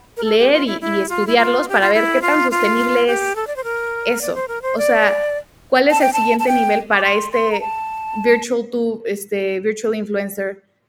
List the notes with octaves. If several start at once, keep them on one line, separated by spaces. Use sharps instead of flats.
A#4
A4
G4
F4
E4
E4
F4
E4
F4
G4
F4
E4
F4
F4
G4
A4
D5
C5
A#4
D5
C5
A#4
C5
D5
A5
G5
A5
A5
G5
D6
C6
C6
A#5
A5